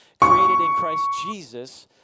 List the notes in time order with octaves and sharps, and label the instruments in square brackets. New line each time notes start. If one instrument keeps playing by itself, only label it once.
[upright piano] C#6